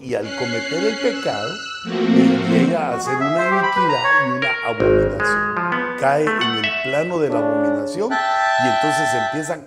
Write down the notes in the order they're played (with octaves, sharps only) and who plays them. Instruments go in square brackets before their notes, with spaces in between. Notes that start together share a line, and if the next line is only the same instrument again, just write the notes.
[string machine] C#4 F#6 C7
E6 F#6
F3 A3 A#3 C4 F#4
[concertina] F#4
G#4
E5
C5
G4
B5
B4
A#5
C#5
[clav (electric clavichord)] A#4
G#1
G#3
F3
B3
A3
F#5
E5
[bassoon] C#3 [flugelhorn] D4
[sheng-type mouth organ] E5 G5 A5 F#6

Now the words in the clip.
y al cometer el pecado llega a ser una iniquidad y una abominación cae en el plano de la abominación y entonces empiezan